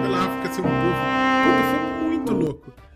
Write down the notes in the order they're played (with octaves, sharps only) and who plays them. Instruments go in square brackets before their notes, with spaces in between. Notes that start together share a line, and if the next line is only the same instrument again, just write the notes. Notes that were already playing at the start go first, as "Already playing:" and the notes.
Already playing: [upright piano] C2 C3 A#3 [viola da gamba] C4
[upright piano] C2 C3 A#3 [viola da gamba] C4
[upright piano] F2 C3 A#3 D4
C3 A#3 D4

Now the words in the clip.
pela África ser um povo. Puta, foi muito louco.